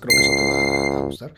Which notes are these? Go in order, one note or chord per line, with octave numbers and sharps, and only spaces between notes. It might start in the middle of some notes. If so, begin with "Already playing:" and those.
C#2 C7